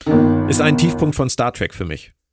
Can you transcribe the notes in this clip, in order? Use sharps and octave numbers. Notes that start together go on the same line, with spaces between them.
G1 D#3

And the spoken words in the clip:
Ist ein Tiefpunkt von Star Trek für mich.